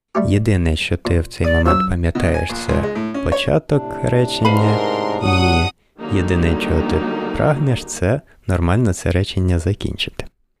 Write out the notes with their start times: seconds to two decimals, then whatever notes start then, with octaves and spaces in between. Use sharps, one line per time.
0.15 G3 A3 G4
1.05 A#2
1.45 D5 D#6
1.66 F#2 C#3 F3 E6
2.15 B2
2.34 G#5
2.49 A#1
2.69 C#2
2.83 G#3
2.95 A2
3.14 C#4
3.32 C#5
3.70 A2 C3 D4
4.45 G#2 A#4 B4 F5 B5 C6
5.23 F#3 F#5 D#6
5.99 D3 D#3 F#3 G3 A#3 D#4